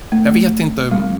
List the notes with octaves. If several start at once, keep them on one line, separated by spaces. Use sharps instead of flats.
A3
G3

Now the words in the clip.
jag vet inte,